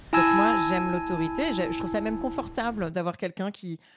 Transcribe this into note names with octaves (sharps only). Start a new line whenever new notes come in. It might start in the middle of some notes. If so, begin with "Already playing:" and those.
E4 G#5 A5 E6 G#6